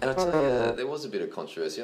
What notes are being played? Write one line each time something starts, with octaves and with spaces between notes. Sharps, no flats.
F#3
F3
D#3
C#3
B2
A#2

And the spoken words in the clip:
And I tell you, there was a bit of controversy.